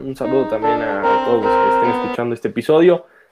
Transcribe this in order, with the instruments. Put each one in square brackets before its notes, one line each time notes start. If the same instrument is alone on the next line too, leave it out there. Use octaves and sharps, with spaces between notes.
[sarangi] D#4
[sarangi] D4 [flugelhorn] A4
[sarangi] C4 [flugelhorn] A#4
[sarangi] C4 [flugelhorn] A#4
[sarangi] B3